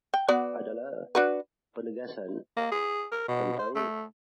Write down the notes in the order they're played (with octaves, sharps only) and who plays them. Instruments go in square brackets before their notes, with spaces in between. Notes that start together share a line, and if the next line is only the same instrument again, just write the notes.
[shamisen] G5
B3 F#4 D5
D4 F#4 B4
[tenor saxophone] A#3
G#4
A#4
B2
C5
A3